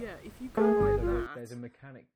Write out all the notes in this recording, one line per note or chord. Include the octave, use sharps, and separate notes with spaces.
A3 G#4
G1
F4